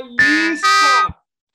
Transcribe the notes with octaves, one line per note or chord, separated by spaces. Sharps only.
G#3 A6
G4 D#6